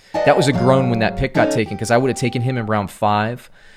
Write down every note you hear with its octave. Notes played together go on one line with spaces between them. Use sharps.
B4 D5 D#5 F#5 G#5 A5
G#2 F#3 F5
C#4 D#4 A4
G4